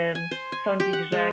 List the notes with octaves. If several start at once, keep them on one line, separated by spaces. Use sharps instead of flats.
G#5
C5
G#5
G4
F#5
G#3